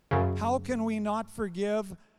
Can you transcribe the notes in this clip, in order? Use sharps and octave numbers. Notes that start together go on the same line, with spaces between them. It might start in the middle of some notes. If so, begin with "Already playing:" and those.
F#2 C#3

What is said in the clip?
How can we not forgive